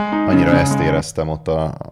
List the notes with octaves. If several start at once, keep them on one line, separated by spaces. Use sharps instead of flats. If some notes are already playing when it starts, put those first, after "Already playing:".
Already playing: G#3
D#4
C#3
C#3
G#3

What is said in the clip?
annyira ezt éreztem ott a,